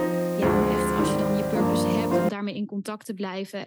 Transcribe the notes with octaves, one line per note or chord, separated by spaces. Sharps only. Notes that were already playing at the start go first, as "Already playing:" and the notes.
Already playing: F3 C4 D#4
D2 C3 F3 G#3
G#2 D#3 G3 C4
G2 F3 A#3 D4
F3 C4 F4 C5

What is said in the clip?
ja, om echt als je dan je purpose hebt, om daarmee in contact te blijven.